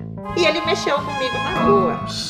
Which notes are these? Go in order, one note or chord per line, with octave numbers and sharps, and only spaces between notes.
G#4 C6
G#5
D#3 F3 A#3 E5 C#6 D#6